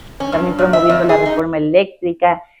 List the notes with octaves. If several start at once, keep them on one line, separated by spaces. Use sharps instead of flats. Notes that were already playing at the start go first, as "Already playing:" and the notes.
C#4
G2
A#2
E5
F2
G#4
D#4